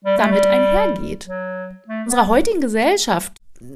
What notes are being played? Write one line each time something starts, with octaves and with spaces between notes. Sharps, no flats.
G3
A3
G3
F#3
A3
B3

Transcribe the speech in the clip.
damit einhergeht. In unserer heutigen Gesellschaft